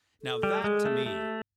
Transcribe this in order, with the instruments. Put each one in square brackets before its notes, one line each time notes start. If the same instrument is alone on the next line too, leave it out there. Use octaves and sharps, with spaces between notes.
[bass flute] A4
[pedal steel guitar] G3
[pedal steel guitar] G#3 [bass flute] G#4
[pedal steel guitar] A3
[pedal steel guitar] A3 [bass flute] G4